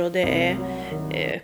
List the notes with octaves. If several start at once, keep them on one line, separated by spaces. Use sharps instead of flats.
C2
F#3
D#3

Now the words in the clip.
och det är eh,